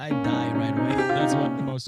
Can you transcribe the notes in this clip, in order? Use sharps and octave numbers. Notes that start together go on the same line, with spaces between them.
A#3 C#4
D#4
G2 C#4
C3 C#4
C3 D#4
G#4
C3 G4
F4
C3 D#4
C#4
A#2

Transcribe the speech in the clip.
I die right away. that's what most